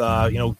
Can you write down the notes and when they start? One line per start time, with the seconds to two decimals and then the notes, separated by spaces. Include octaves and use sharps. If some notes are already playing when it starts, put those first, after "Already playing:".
0.08 C2 F#2 A#2 F#3
0.22 G2